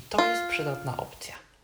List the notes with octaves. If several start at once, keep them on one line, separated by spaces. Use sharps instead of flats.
F4